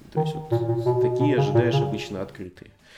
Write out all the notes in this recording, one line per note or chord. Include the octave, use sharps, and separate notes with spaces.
D#3
A#2
A#2
B2
B2
B2
C#3
A#2
C#3